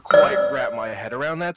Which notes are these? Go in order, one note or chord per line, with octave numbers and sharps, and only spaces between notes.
D5 E6